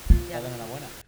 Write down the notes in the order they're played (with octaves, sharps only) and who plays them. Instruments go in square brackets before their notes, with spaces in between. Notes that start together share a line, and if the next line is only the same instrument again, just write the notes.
[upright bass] F4